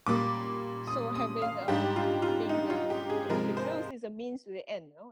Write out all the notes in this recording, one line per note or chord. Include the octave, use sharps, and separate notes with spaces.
A#2 G3 A#3 D6
D#6
D#6
F5
G#2 G3 D4 G4
F4
F4
D#4
F4
G4
G#4
C3 F3 G#3 C4 A#4
C5